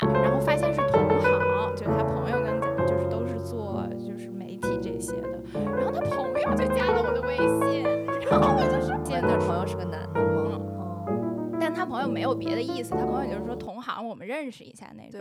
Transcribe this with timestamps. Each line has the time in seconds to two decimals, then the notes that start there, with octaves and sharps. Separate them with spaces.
0.02 C#2 C#3 F#3 A3 C#5
0.15 C5
0.25 C#5
0.48 D5
0.63 D5
0.78 C#5
0.94 F#2 D#3 G3 A4
1.10 A4
1.24 B4
1.40 B4
1.86 E2 C#3 E3 A3
2.33 B4
2.48 C5
2.62 C#5
2.78 F#2 C#3 F3 C5
3.70 A#2 G3
4.63 C2 A#2 F#3 B4
4.85 A#4
5.08 B4
5.24 C5
5.55 F2 D3 F3 G#3 D5
5.67 C#5
5.73 B4
5.77 C5
5.89 C#5
6.01 D5
6.11 C#5
6.24 C5
6.35 D5
6.46 D#2 D#3 G#3 C#5
6.59 C5
6.70 C5
6.81 B4
6.89 A4
6.93 A#4
7.04 B4
7.08 A#4
7.23 B4
7.38 A2 E3 A3 B4
7.61 C#5
7.85 D5
8.08 C#5
8.31 D#2 D3 F3 G#3 D5
8.46 C#5
8.61 C5
9.22 F#2 D#3 F#3 A3 B4
10.15 G2 E3 A3 A#4
11.07 A#2 G3 G#4
11.22 E4
11.37 D#4
11.53 E4
11.99 A2 E3 G3
12.45 E4
12.68 F4
12.91 D2 D3 F3 A3 F#4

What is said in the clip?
然后发现是同行，就是他朋友跟咱就是都是做就是媒体这些的，然后他朋友就加了我的微信， 然后我就是见他朋友是个男的吗？哦，但他朋友没有别的意思，他朋友就是说哦同行，我们认识一下那种。